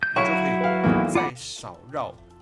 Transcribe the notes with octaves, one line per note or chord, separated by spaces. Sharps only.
G6
F#3 E4 F#4 C#5 F5 C#6
B4 F5
B1 E2 A#3
F4 F#5 B5 D6